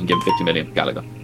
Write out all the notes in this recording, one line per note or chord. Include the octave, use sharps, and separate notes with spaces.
C6
A#5